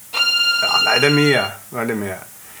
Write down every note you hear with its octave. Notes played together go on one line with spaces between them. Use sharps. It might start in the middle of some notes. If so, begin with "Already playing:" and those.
F6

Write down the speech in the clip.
Ja, nei, det er mye. Veldig mye.